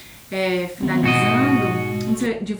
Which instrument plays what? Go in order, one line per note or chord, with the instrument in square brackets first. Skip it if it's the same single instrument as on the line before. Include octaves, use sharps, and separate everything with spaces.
[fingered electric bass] D#3 B3 C4
[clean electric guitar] G#2 F#4 D#5 [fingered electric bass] B2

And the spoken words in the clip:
é, finalizando, não sei,